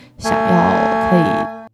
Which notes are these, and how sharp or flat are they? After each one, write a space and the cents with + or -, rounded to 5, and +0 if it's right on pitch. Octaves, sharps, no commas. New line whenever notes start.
A3 +30 G#5 +0